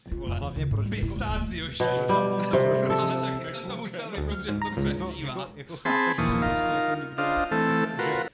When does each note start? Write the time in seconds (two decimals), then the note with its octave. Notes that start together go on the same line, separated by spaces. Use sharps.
0.11 F4
0.27 F1
0.42 E2
0.56 C#2
0.71 G#2
0.86 G3
1.03 E4
1.16 C#2
1.29 D#1
1.41 A3
1.80 B2
2.09 G3
2.53 C3
2.90 A4
4.17 D2
4.32 F6
4.48 G#2
4.62 A#5
4.77 C#2
5.85 C4 G#4 A5 B5 C6
6.18 D#2 A#2 E3 F3 C#6 D#6
6.42 D#4 F4 A#4 F5
7.18 D4 F4 C5 D#5 F5
7.51 E3 A3 C4 A4
7.99 F4 F#4 A#4 B4 C6